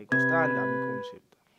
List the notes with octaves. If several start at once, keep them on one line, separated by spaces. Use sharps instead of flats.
C3 B4 G#6